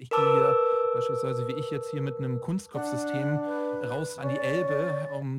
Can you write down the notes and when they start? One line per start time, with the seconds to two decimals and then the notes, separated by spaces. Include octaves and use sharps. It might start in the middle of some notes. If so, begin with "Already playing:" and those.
0.11 A#4 B4 A5 D6 E6
2.75 D4 F#5
3.46 B4
4.23 C#4 D5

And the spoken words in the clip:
ich gehe hier beispielsweise wie ich jetzt hier mit einem Kunstkopfsystem raus an die Elbe, um